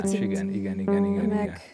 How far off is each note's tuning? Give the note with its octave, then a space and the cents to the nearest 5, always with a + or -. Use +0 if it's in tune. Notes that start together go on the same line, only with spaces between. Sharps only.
G3 -10
G3 +30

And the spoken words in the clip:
picit igen, igen, igen, igen. Meg, igen.